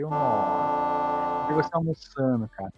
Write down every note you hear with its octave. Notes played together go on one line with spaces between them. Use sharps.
F2 D3 D4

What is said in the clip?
Eu, nossa. E você almoçando, cara.